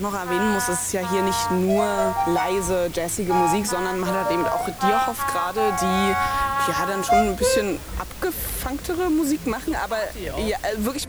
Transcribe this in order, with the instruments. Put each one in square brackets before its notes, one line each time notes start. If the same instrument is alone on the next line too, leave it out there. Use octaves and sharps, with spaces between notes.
[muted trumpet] B3
A#3
[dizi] E5
[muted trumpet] A#3 [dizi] F5
[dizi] E5
G5
F#5
[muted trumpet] A#3 [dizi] G#5
[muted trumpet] B3
[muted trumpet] A#3 [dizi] D5
[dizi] D5
E5
F5
F#5
[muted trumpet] C4 [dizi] G5
[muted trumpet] C#4
[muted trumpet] C#4 [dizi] G5
[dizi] F#5
F5
F#5
F5
B4
C5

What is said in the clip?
noch erwähnen muss, ist ja hier nicht nur leise, jazzige Musik, sondern man hat halt eben auch Dierhoff gerade, die ja dann schon ein bisschen abgefangtere Musik machen, aber ja, äh, wirklich